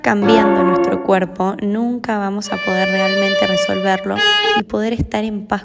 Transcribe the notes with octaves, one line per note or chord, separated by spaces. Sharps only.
F#3 C#4 D4 F4 C#5
D5
G#4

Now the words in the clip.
cambiando en nuestro cuerpo, nunca vamos a poder realmente resolverlo y poder estar en paz